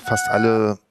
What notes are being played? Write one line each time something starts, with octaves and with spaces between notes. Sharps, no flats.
F#5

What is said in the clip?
fast alle